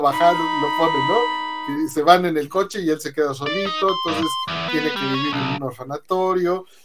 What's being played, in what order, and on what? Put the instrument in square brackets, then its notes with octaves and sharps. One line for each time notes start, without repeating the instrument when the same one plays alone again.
[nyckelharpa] D#4 B5
[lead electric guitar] D5
D#4
C6
G2
C6
E2
B3
G3
C#4
B1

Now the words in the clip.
bajaron, lo ponen, ¿no? Que se van en el coche y él se queda solito, entonces tiene que vivir en un orfanatorio,